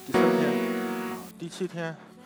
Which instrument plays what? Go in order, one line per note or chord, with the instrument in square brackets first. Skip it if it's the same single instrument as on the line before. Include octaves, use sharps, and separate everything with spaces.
[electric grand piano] F#3 A#3 B3 E4 F#4